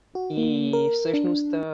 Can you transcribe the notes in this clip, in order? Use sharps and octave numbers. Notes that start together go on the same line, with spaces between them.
F#4
A#3
A#4
D4